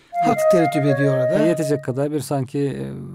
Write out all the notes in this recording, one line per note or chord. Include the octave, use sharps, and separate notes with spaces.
F5
D#5
F5
D#5
C#5
D#5